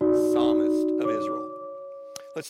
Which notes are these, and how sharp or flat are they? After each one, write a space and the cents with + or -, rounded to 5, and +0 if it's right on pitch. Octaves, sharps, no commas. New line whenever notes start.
D#4 +0 F#4 +0 D5 +0
C#5 +0 D6 -15